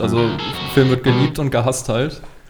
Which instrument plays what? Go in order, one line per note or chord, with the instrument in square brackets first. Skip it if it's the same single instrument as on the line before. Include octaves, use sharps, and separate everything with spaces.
[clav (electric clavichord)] F#2
[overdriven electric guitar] D2 [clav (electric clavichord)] A#4
[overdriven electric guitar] G#4 A4
F2 F#4
[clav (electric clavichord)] B2 G3 [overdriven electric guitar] D#3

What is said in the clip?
Also der Film wird geliebt und gehasst halt.